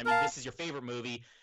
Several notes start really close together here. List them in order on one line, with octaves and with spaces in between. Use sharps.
A#4 A5 F5